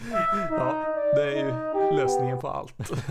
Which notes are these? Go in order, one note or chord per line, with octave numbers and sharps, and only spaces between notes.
E5
D#4
D5
D#4
G4
B3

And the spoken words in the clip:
Ja, det är ju lösningen på allt.